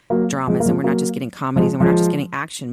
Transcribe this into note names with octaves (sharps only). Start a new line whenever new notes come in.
F#3 A#3
F3 G#3
A#3
F3 G#3
F#3 A#3
F3 G#3
F3 G#3